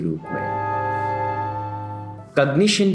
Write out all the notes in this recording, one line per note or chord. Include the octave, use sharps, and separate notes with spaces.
C2 G#2 G#4 A5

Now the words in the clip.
रूप में कग्निशन